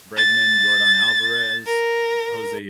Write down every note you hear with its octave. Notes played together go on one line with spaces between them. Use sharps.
A6
A#4